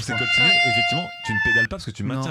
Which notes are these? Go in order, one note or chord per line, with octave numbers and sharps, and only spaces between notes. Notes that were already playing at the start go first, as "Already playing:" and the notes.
F5
A5